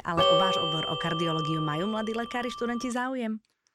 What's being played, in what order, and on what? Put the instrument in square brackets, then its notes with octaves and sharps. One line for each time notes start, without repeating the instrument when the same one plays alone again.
[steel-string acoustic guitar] G4 B4 C#5 [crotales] D6 G7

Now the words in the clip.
ale o váš obor, o kardiológiu majú mladí lekári, študenti záujem?